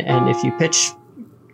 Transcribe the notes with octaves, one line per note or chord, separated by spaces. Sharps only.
F4 G#5 D6